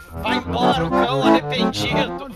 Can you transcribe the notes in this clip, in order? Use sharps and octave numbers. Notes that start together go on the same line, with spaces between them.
E2
B2 G3 B3 D4
F2
D3 F#3 B3 E4
E3
G3 C4 F4
C#3
E3 A3 C#4 E4
D3
F#3 A3 C4
G#2
D#3 F#3 A3 D4
F3